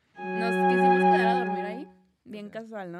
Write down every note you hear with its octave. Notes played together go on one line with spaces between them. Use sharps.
F#3 G#5